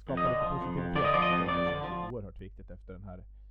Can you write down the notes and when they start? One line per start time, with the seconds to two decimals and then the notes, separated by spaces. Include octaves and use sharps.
0.09 F2
0.17 D#5
0.26 D3
0.43 F3
0.61 F2
0.78 F2
0.96 D3 D5
1.05 D#5
1.14 F3 D5
1.22 D#5
1.31 F2
1.48 F2 D5
1.67 D3
1.84 F3